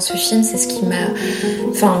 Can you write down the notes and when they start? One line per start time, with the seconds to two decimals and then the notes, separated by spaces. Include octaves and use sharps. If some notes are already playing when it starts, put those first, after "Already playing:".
0.10 F4 F5
0.54 B3 B4
0.76 A#3 A#4
0.99 G#3 G#4
1.20 F#3 F#4
1.43 G#3 G#4
1.59 A#4
1.65 B3 B4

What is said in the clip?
ce film. C'est ce qui m'a. Enfin,